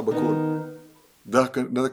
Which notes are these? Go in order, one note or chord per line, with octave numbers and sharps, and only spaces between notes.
D#3 B3 D#4